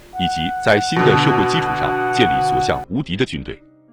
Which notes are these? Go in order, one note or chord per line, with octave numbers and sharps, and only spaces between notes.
F#5
B2 D3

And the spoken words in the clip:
以及在新的社会基础上建立所向无敌的军队。